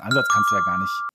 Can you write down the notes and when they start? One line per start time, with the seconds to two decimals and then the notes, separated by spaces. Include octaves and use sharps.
0.11 F6
0.30 D6
0.48 D6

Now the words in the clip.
Ansatz kannst du ja gar nicht